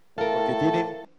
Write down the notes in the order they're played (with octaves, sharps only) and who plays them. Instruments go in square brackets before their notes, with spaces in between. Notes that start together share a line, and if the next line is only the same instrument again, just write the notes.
[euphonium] A2 [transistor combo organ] A4 [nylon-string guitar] A#4 F5